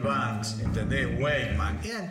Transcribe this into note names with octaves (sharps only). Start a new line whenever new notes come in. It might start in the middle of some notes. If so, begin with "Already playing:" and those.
A2 G#3
D1 A#1
C3
D#2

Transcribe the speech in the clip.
Banks, ¿entendés? Wakeman. Eran